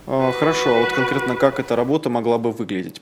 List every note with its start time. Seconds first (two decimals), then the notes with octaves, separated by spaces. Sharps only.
0.21 F#4 B4